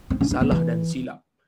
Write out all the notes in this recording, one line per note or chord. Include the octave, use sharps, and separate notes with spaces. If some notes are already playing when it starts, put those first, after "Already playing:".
C4
C#4
D4
B3
E3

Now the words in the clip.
salah dan silap.